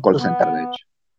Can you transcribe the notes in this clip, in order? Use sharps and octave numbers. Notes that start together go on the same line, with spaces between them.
B3